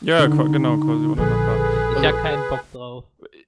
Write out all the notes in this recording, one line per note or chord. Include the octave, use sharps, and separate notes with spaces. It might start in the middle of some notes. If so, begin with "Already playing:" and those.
D3 D#4
A#1 F3 G#4 A4 B4